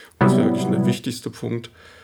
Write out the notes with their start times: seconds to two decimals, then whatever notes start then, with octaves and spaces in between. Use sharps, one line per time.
0.21 C3 F#3 G3 B3 E4